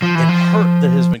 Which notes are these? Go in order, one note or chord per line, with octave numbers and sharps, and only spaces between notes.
F3
E3
F3